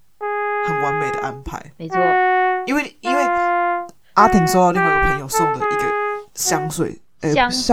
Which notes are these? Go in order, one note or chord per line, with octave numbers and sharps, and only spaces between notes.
G#4
F#4
F4
F#4
G4
A4
G#4
F#4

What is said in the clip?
很完美的安排。没错，因为因为。阿婷收到另外一个朋友送的一个香水，呃，香